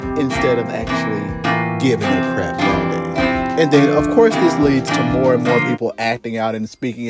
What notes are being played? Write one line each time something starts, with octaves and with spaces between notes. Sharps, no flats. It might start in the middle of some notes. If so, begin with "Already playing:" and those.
Already playing: F2 C3 G3
C3 F3 A#3 E4
C3 E3 A#3
A2 E3 A#3 F4
E2 C3 F3 C4
F2 E3 G3 D4 F4
C3 F3 C4 E4
D3 F3 A3
E2 C3 G3 A#3 E4
A2 E3 A#3 D4 F4
D3 F3 A#3 F4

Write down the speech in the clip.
instead of actually giving a crap nowadays. And then, of course, this leads to more and more people acting out and speaking